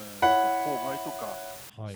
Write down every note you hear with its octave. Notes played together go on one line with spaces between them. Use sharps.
E4 C#5 E5 F#5 B5